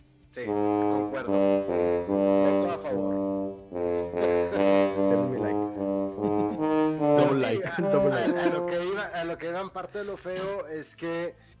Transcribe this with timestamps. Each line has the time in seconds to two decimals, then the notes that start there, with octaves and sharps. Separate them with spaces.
0.45 G#2
1.27 G2
1.68 F2
2.08 G2
2.91 G2
3.71 F2
4.13 F2
4.54 G2
4.95 G2
5.35 G#2
5.76 G2
6.17 G#2
6.58 D#3
6.98 D3
7.80 G3
8.21 F3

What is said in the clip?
Sí, concuerdo. Voto a favor. Tienen mi like. Double like. A, lo que iba, a lo que iba en parte de lo feo es que